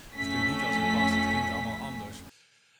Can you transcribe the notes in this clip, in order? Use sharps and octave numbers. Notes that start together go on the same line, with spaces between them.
F2 A3 C#4 B6